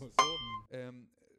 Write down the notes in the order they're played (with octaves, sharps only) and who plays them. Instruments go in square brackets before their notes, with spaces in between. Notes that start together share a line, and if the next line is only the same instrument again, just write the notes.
[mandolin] C6